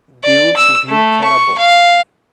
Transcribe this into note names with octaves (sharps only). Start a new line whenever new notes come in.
D5
E6
A3
C#6
F5